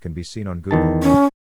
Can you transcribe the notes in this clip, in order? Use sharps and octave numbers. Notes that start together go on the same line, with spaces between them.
E2 D#3 A5
C#4